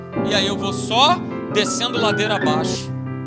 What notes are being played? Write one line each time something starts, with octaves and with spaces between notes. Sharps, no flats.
A2 E3 G3 A#3 C#4
B2 G#3 B3 D6
A#2 F3 A3
B2 G3 A#3 C#4 D#6
E6
D#6
A2 E3 G#3 F6
F#6
G6
G#6
A#2 F#3 A3 C4 A6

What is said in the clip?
e aí eu vou só descendo ladeira abaixo